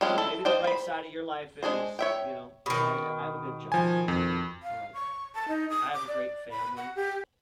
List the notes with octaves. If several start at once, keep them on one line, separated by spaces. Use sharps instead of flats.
F3 G3 G#3 C4 C#4
E4 A4 A5
C5 D5 D#5 F5 G5
C5 B5
G#3 D4 G#4 C5
C#5 E5 G5
B2 D#3
F3 G#5
F2
F5
C#6
A5
D#4
D#6
D6
D5
B5
F#5
G4